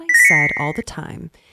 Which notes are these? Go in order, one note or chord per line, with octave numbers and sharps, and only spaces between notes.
B6
A#6
B6
C#7
C7